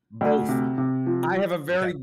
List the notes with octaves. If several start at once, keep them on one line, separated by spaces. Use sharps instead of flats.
D2
C3
C3
F3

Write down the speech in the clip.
Both. I have a very okay.